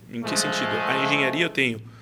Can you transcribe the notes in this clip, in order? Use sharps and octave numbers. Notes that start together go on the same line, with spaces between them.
F3 G#3 A3